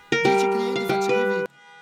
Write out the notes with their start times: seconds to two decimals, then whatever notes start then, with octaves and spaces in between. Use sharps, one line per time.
0.12 A#4
0.25 G3
0.76 F5
0.89 G3
1.09 B4